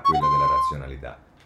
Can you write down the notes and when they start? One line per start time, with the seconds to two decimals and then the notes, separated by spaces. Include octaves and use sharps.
0.05 C#6
0.13 F#5
0.22 C6